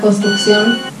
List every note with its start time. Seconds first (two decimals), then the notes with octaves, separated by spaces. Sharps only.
0.23 C4 F#4 F#6